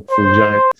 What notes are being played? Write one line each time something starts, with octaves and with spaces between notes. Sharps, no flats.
C5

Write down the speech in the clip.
qu'il faut que j'arrête.